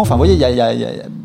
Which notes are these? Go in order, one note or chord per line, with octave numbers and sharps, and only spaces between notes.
A2
A#2
E2